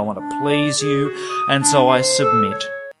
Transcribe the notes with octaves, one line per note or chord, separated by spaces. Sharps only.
D4
D5
G#4
F#4
D#6
D4
C5
A4
C#5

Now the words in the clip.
want to please you, and so I submit